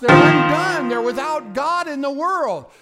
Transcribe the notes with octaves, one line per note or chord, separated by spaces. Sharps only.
D#3 F3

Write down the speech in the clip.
They're undone. They're without God in the world.